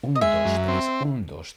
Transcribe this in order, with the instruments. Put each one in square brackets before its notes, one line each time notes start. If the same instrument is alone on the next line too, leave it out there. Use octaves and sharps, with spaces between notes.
[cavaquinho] D#5
[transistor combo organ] G#3 [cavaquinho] E5
[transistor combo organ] F#2
C4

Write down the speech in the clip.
un, dos, tres, un, dos,